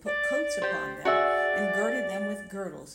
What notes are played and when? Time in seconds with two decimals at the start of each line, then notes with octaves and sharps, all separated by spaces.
0.06 D5
0.62 G4 C5
1.05 F#4 G#4 D5 E5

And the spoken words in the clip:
put coats upon them, and girded them with girdles,